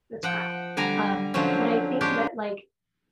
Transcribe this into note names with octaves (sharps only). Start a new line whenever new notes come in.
F3 F#5 G5
D3 G3 G#5 A#5
D3 F3 F#3 C4 C#4
G#3 C#4 D4 G4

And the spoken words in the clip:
That's crap. Um, but I think that like,